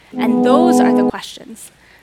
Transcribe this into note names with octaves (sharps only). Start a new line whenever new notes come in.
D#3 G#3 B3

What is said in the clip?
And those are the questions